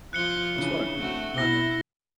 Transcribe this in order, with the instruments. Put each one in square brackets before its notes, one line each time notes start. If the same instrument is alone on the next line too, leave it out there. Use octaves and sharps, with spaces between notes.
[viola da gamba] F3 F4 [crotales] F#6 C#7 G7
[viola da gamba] C#3 E3 D4
A3 C4 F#4
[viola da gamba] B2 E4 [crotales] A#6 G7